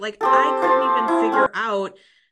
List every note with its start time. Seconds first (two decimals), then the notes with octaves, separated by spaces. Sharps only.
0.21 C4 G4 A4
0.62 F3 C5 A5
1.08 E4
1.32 C4 C#4